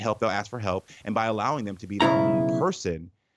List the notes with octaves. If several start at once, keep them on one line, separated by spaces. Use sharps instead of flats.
B1 C#3 E4 A#5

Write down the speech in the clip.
help, they'll ask for help. And by allowing them to be their own person,